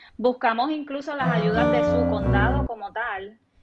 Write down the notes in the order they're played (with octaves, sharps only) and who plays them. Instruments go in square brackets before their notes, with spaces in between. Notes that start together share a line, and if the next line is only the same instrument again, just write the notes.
[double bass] E3 F3
D#2 D4
F2
C2 B2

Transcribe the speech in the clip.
buscamos incluso las ayudas de su condado como tal.